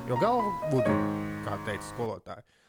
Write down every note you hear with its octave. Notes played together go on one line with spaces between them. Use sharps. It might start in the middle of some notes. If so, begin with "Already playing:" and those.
Already playing: C#2 B2 A#3 C#4
A#5
B5
D#5
D#5
G#2 D#3 G#3 C#5